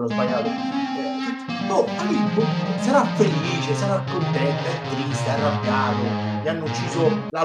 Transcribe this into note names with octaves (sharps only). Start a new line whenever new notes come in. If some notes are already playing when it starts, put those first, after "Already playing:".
G#3
A#3
C4
C4
C#4
C4
A#3
G3
G3
G#3
G#3
F3
D#3
F3
G3
G#3
G3
F3
D#3
C#3
C3
C#3
D#3
D#3
D#3
C3
C#3
C3
A#2
G#2
G#2
A#2
C3
C#3
G#3